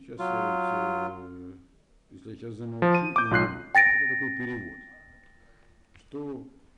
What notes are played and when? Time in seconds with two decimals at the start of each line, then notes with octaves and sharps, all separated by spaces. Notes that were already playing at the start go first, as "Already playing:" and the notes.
0.19 F#3 F4
2.82 F3
2.95 D#7
3.16 D6 G6
3.31 B1 F4 F#6 C7
3.75 G5 A6 A#6 D7